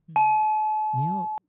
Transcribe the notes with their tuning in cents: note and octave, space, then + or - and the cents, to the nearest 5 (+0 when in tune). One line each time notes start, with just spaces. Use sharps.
A5 -40